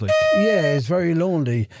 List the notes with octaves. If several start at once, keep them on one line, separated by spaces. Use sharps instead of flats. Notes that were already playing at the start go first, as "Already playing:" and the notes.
D#5